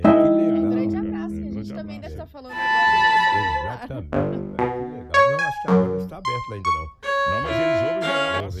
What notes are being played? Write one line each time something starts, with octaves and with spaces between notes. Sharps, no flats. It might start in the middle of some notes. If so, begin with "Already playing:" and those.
G#3 D#4 E4 D#5 E5 G5
A5 B5
G1
B2
C#5
G#5
F#2
C6
C#6
C#5
E4 F4
C#4 F5